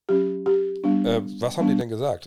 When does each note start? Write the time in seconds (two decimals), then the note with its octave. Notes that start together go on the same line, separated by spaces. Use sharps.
0.09 F#3 C#4 G4
0.46 G4
0.84 G3 B3 D4
1.59 G3 B3 D4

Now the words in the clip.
Äh, was haben die denn gesagt?